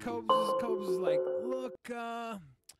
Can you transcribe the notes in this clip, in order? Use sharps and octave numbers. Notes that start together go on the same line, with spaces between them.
E4
C5 C6
C5
F#4
F#4
C5
C5
F#4